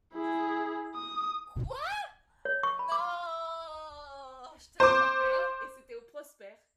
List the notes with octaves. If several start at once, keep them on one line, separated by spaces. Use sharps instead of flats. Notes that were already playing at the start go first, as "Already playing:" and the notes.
E4 G#4
D#6
C#5
C#6
B5
D6
C5 D6